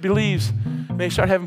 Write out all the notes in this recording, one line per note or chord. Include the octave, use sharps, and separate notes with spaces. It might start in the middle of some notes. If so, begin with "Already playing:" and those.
G2 C#3
D3
G#2 B2
C3 D#3 A#3 B3
A#2 F3 A#3
D#2 A2 C3